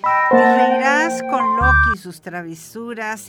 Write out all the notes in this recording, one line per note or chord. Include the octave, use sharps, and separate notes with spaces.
D#5 G5 B5 E6
A#3 C5 D#5 F#5 A5
G5
C6
D2 D6 G6